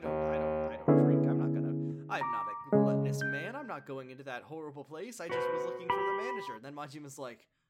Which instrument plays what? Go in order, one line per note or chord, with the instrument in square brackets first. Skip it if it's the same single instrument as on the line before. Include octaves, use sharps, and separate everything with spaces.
[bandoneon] D#2
[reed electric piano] D3 B3 C#4 E4 G#4
A#5 D6
C#3 G#3
G6
[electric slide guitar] F#4 B4 C5
[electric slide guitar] G4 [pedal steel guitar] B5